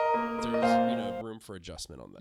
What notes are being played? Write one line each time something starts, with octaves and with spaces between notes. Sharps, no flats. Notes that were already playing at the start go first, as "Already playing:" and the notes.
Already playing: A#4 D#5
A#3
A#3
D#5
A#2 C5 F5